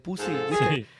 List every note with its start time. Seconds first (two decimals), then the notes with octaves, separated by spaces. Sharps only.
0.19 G#2 F3 A4
0.35 A4
0.52 D#3 G#4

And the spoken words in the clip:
pussy, ¿viste? Sí.